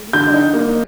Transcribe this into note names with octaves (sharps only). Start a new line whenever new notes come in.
D3 G6
D#4
A#3